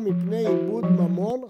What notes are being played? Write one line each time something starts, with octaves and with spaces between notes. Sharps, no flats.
F3
E4 F#4 C5 E5
F3 F#3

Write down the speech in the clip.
מפני עיבוד ממון